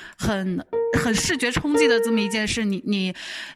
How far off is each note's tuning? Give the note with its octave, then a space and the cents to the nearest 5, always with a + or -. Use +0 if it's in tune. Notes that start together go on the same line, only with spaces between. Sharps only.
A#4 -15
A#4 -20